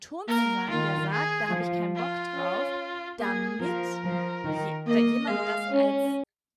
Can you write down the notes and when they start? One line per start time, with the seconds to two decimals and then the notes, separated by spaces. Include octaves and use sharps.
0.28 A#3 A#4
0.70 D#3 F4
1.12 G#4
1.53 F3
1.96 F4
2.37 C#4
3.20 A#3 G#4
3.61 F3 A#4
4.03 F3
4.45 D#3
4.87 A#3 D#5
5.28 G#3 F5
5.70 C#4